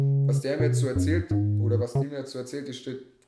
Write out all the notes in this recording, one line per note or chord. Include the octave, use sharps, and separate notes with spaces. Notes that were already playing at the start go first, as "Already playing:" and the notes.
Already playing: C#3
B2
F#2
G#2
C#3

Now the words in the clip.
was der mir jetzt so erzählt oder was die mir jetzt so erzählt, das steht